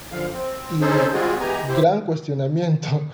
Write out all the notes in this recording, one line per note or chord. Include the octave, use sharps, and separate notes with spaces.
F#2 D3 F3 F5
C4
C#4 D#4 G#4 A4 C5
G3 G#3 C4 F4 F#4 G#4
E3 G#3 B3 G4 G#5 A#5
E4 G4 C5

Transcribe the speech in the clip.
Y gran cuestionamiento,